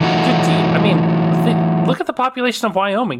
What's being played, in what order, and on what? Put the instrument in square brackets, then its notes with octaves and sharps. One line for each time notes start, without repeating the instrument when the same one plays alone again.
[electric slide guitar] E3 F#3 A3 D#4 F4 F#4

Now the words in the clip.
Dude, do you, I mean, th- look at the population of Wyoming.